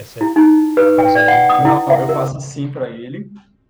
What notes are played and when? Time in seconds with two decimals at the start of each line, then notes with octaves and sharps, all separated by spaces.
0.21 E4
0.36 D#4
0.77 B4
0.99 G5
1.15 D5
1.28 F#5
1.50 D#6
1.65 E4
1.90 E5
2.09 A#4